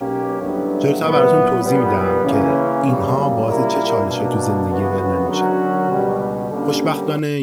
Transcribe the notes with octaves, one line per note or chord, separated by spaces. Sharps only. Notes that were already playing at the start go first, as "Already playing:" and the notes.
Already playing: B1 B2 A#3 C#4 G4
G2 D3 F#3 B3 E4
A#2 F#3 B3 E4 B4
B1 A#2 G3 B3
C#3 E3 A#3 C#4
F#2 C#3 G3 A#3
A#2 G3 A#3 E4 A#4
B2 A#3 D4
F#2 C#3 E3 B3 F#4
D3 F#3 C#4 F#4 A#4
C#2 B2 G3
G2 D3 G3 A#3 C#4